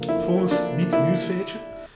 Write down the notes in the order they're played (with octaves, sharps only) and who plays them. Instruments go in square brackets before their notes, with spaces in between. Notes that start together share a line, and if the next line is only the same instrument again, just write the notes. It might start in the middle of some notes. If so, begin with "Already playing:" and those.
Already playing: [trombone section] D3 F3 A#3
[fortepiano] E4
D4
E4